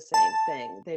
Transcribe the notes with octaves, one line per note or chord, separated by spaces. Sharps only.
A5